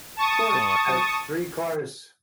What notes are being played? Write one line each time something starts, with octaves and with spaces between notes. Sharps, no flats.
A5 C#6 D#6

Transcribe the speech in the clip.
four. Oh, I have three cars.